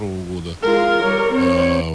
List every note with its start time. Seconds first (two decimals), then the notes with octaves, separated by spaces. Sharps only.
0.63 G#3 F4 A#4
1.03 G3 C#5
1.32 C4 C#5